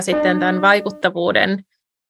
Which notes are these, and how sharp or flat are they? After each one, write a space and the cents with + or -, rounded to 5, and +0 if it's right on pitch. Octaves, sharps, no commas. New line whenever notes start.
D4 +40